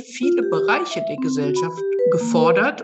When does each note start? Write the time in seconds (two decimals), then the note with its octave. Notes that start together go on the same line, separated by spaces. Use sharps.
0.23 F4
0.42 G4
0.70 D6
0.91 E5
1.18 C4
1.43 F#4
1.56 B5
1.78 G4
1.99 B4
2.21 A#3
2.37 B4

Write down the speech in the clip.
viele Bereiche der Gesellschaft gefordert